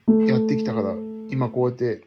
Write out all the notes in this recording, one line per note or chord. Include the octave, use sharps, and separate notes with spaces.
A3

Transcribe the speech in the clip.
やってきたから、今こうやって、